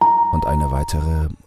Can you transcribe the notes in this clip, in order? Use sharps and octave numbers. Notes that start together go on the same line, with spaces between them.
A#5